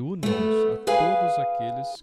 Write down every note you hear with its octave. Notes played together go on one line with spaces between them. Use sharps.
A3 B3
G#4 B4 F5 G#5